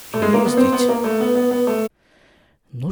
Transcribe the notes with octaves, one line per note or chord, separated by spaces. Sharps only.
A3
G#3
A#3
B3
C4
B3
A#3
A3
B3
B3
B3
A3